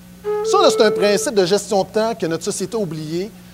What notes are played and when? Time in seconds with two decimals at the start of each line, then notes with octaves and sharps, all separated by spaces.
0.24 G#4
0.43 A4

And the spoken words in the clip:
Ça, c'est un principe de gestion de temps que notre société a oublié.